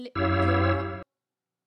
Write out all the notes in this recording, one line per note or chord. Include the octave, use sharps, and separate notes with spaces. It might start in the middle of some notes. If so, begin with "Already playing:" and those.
F#2 E4 G4 C#5 F5 E6